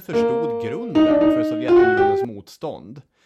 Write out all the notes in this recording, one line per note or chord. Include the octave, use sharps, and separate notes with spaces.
A#3
D#4
D4
D#4
F4
F#4
G4